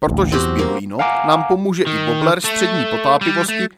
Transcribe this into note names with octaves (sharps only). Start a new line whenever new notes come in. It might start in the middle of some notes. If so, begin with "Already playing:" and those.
A1 D2
E2 C4 F#4 G4
A#3
F5 F#5 G#5 A#5 D6
D#3
A3
G3
A3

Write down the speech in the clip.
protože zbirulíno nám pomůže i wobbler střední potápivosti